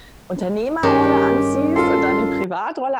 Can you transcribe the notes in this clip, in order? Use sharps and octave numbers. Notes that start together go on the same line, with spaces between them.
G2 D#3 G#3 C#4 G4
F4 A4 C6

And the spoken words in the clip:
Unternehmerrolle anziehst und dann die Privatrolle